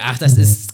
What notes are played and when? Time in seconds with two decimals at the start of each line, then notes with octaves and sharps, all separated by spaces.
0.25 C#3
0.31 B2
0.36 G#2